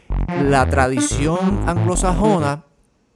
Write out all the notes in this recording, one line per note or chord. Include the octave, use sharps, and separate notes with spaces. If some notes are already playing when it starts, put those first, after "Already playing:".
F#1
F3
G1
E2
D4
A1
F#3
G#1
A2
F1
D#3
G#2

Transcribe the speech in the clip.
la tradición anglosajona